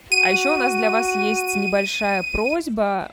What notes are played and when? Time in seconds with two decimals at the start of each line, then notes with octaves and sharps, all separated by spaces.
0.12 F#4 D#7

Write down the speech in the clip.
А еще у нас для вас есть небольшая просьба.